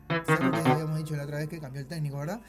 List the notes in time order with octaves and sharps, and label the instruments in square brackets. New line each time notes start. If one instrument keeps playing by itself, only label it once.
[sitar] E3
D#3
C3
A2
B2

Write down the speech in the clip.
Cerro que habíamos dicho la otra vez que cambió el técnico, ¿verdad?